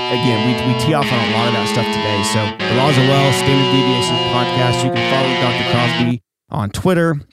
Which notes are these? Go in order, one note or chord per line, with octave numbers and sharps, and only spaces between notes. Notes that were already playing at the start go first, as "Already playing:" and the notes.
Already playing: B2
A3
A3
A2 G#3
A#2
A2
G#2 F#3
A#2
B2
B2
E3
F3
A#2
B2
B2
F3
A#2 E3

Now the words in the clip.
Again, we we tee off on a lot of that stuff today. So the laws of wealth, standard deviations podcast. You can follow Dr. Crosby on Twitter.